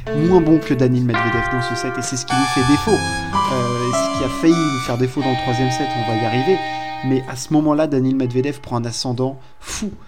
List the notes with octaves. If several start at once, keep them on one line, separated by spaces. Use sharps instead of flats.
A3
F4 G4
F#5 G#5 A5 D6
E3 C4 G#5
G3 D5 B5 C6 D6
C#4 E5
F#5 D6
D#4 G5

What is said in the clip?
moins bon que Daniel Medvedev dans ce set et c'est ce qui lui fait défaut. Euh, ce qui a failli lui faire défaut dans le troisième set, on va y arriver. Mais à ce moment-là, Daniel Medvedev prend un ascendant fou